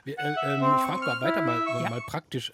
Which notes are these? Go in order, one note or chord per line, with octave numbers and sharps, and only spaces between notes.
F#5
E5
C4
C#6
F6
E4
E5
C#6